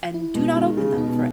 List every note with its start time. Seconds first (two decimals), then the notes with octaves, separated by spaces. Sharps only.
0.14 E4
0.35 B2 G#3
0.56 D#3 G#3
0.77 C#3 G#4
0.92 B2
0.98 D#4
1.08 B2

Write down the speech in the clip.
and do not open them for